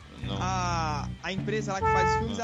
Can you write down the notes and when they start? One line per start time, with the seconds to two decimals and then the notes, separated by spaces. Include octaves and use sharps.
0.23 B1 F#2 B2
1.38 C#3 A3 D4
1.81 C2 F2 A4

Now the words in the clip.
Não. a, a empresa lá que faz os filmes, Ah.